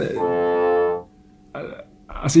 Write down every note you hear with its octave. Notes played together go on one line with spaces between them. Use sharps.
F2 A4